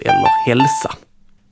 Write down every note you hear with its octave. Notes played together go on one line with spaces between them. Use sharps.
G5
A5
A5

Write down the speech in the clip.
eller hälsa.